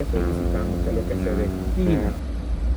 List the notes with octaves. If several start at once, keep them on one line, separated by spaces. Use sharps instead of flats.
F2
F#2
G#2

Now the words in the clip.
Solicitamos que lo que se destina